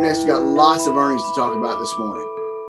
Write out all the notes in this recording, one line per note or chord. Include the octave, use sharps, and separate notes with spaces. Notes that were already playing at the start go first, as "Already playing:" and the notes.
Already playing: B4 E5 G5
E4
B4
E5
B5
D6
B5
A4
D6
D6
A4
A4